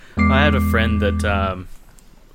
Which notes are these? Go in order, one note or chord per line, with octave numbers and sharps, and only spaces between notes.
E2 G#3 B3 D6 C7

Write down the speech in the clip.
I had a friend that um,